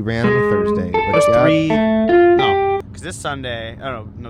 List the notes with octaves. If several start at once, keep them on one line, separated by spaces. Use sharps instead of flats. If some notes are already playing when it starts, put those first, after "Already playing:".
G#3
A4
D5
A3
F4
G4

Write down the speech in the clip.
ran on a thursday but it was God, three. No, because this Sunday, I don't know.